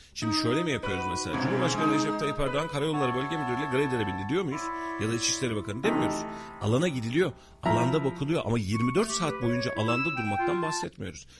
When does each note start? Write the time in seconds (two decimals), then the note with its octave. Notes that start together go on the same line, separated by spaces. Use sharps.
0.22 D#4
0.83 F#4 B4
1.32 G#2 B2
1.74 G#3 D#4
2.46 B4
2.93 B3 E4 C#5 F#5 A5 C#6
4.52 E4 C#5 D5 E5 C6
5.84 C3 E3 A3 D#4
7.65 F3 E4 E5 A#5
8.74 C#6
8.95 A3
9.09 G4
9.28 B4
9.42 C#5
9.75 E4
9.88 E6
10.17 G5
10.39 F4
10.63 A5